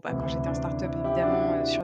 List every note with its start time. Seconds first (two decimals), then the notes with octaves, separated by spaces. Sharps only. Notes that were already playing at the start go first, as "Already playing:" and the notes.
0.07 D2 C3 E3 B3 E4
0.47 D4
0.85 E4
1.04 E4 G4
1.23 D4 F#4
1.62 E4